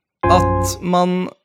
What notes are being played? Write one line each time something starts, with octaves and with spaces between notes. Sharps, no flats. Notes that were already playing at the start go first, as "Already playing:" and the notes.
A#1 F#2 F4 C5 G#5 C6